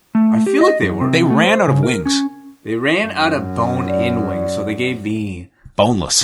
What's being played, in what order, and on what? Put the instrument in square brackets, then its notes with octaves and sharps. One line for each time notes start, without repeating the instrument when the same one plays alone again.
[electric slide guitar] A3
G4
D#5
F#2
C3
A3
C5
C#3
A#4
C#4
[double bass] F#2
[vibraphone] D5